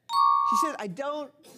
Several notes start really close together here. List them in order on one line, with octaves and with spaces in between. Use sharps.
A#5 C#6 D6